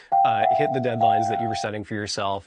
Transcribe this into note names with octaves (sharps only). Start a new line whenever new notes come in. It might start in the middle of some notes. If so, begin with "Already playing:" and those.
F5 G5
E5 F#5
F5 G5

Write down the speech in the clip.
uh, hit the deadlines yeah. that you were setting for yourself.